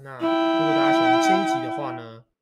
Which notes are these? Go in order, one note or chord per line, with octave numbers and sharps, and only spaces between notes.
E4 G5